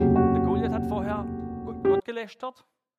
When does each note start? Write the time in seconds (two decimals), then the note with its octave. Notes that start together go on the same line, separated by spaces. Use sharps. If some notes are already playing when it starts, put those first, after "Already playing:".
Already playing: F1 D#2 C#3 F#3 G4
0.15 F#4
1.85 G4